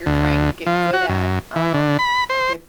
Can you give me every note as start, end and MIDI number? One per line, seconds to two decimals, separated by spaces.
0.06 0.50 38
0.66 0.91 53
0.93 1.06 66
1.09 1.39 42
1.56 1.73 52
1.74 1.97 50
1.99 2.24 83
2.29 2.53 72